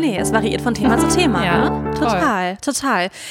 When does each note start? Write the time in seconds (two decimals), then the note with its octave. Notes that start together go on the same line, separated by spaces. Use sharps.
0.17 D2 D3 G4
0.84 D2 D3 G4
0.98 E4
1.11 G4
1.51 D2 D3 A4
1.85 A4